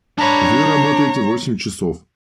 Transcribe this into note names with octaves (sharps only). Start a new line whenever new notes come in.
D4 C#5 A#5 B5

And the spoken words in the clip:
Вы работаете 8 часов.